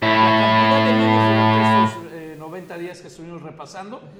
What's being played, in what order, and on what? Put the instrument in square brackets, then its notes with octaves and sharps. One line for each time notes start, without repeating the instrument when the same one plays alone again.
[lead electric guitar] A2 E4